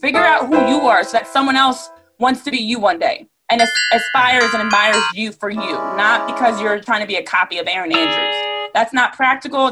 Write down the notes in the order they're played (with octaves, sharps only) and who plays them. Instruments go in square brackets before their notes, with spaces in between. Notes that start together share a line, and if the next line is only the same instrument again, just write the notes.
[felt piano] A4 E5 D#6
E4 B4 C5 E5 G5
[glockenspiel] F#6 A6 C7 G7
F#6 G#6 B6 F7 F#7
C6 D#6 F6 G#6 D7
C#6 G#6 D#7
A#5 C6 F6 G6 D#7 F#7
[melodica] G#3 C#4 E4 D5
[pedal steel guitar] G#4 D5 A#5 E6